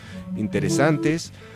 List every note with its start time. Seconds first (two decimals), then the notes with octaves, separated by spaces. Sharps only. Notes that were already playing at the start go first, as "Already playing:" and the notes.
0.11 F#3
0.30 F#3
0.48 D3
0.67 E4
0.86 D3